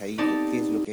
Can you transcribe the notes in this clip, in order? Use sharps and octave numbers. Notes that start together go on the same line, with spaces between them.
B3 C4 D#4 G4 D5 A5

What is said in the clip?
ahí o qué es lo que